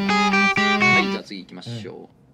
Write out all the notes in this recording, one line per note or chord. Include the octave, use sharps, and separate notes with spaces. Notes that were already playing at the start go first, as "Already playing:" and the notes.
Already playing: G3
G#4
G4
G#3 G4
F#4
G3